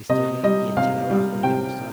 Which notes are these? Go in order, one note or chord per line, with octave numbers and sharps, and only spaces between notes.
C3 D#5
G3 D#5
C3 F5
G3
C3 G5